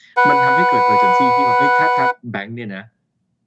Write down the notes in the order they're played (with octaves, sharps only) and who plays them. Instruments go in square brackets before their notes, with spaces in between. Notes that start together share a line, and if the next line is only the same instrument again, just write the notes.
[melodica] B4 F#5